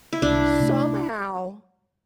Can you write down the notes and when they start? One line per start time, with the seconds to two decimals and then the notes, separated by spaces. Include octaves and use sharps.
0.13 E4
0.22 C2 D4
0.60 C3 A3